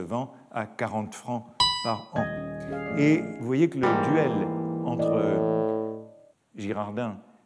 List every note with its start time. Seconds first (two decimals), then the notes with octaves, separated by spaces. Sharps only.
1.60 B5
2.16 D#1 D#5 G#6
2.37 C#4
2.69 C#4 G#4 F5
2.86 A#1 A3 D5
3.83 G#2 E3 G3 A#3
4.99 A2 D5 D#5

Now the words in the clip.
vend à 40 francs par an. Et vous voyez que le duel entre Girardin